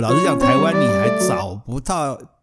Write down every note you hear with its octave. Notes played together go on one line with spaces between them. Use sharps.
F3 C#5
C#4
C4 C#5
G3
G3 D5
G3
A3
F#3